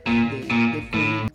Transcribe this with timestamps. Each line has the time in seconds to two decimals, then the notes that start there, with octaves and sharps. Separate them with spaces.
0.07 A#2
0.51 A#2
0.94 A2